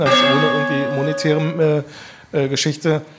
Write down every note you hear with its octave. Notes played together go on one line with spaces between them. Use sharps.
B3 C#5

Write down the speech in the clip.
also ohne irgendwie monetäre äh, äh, Geschichte,